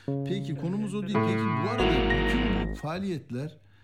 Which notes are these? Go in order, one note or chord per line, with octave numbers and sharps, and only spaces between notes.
C#3
A2
G#1 F#3 A#3 E4 F#4
A#6